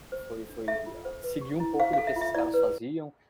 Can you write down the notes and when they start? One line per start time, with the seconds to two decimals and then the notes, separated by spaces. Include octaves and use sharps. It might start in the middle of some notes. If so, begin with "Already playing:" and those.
0.12 C5
0.31 A4
0.49 D4
0.68 A4 E5
0.86 F4
1.05 C5
1.23 B4
1.41 G4
1.60 E4
1.79 C5 F5
1.93 A4 F5
2.07 E5
2.16 F4
2.21 E5
2.35 E4 D5
2.54 B4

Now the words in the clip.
Que foi, foi seguir um pouco do que esses caras faziam.